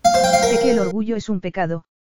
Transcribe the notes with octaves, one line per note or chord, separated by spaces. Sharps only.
F5
C5
G5
F5
A#4